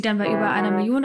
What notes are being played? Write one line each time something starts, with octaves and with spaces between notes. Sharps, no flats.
C3 E3
D#3 F#3